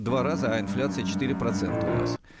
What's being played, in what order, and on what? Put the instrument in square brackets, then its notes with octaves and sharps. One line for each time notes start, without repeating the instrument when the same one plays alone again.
[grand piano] F#2
G2
G2
F#2
G2
F#2
G2
A1 A2
A#1 A#2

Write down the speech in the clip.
два раза, а инфляция 4% у нас.